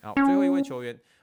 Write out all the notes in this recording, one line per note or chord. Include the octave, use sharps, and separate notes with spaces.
C#4